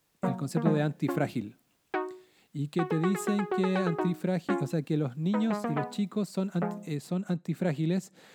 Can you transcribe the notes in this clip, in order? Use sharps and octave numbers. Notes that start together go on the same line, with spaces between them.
F#3 A#3
A#3
F3 G#3
C#4 F4
D#4 F#4
F#4
G#4
F#4
G#4
F#4
G#4
F#4
G#4
F#4
G#4
D#4 F#4
C#4 F4
B3 D#4
G#3
A#3
G#3 B3
F3 G#3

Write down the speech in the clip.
el concepto de antifrágil. Y que te dicen que antifrágil, o sea, que los niños y los chicos son, eh, son antifrágiles